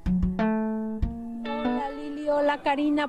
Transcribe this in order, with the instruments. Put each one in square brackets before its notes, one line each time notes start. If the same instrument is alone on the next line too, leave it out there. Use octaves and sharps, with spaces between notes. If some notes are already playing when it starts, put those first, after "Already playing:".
[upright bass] F#3
F#3
A3
A#3
B3